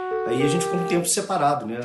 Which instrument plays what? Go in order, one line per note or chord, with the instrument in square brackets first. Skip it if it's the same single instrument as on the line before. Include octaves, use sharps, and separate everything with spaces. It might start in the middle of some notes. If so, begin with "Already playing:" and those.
Already playing: [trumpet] F#4
[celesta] A4
[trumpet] G4 [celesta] A#4